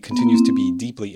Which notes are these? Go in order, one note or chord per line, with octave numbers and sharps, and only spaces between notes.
B3
A#3
E4
C4